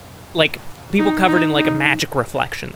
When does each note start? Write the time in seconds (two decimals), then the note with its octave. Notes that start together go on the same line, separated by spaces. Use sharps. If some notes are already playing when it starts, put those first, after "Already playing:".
0.99 D#4
1.28 D#4
1.58 D#4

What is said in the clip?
like people covered in like a magic reflection.